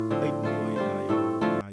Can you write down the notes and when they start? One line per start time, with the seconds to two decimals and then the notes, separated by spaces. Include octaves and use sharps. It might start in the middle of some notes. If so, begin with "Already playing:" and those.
Already playing: A2 F4
0.11 D3 F3 C4
0.43 F3 A3 F4 C5
0.76 G3 F4 C5
1.09 A2 A3 C4 A4
1.41 D3 F3 A3 F4